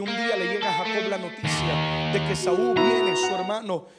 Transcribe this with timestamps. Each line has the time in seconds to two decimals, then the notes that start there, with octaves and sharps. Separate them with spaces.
0.08 A#3
0.63 A4
0.86 A3
1.45 D#2
2.41 F#4
2.77 B3 E4 A#5
3.23 F#5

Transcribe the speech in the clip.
un día le llega a Jacob la noticia de que Saúl viene, su hermano,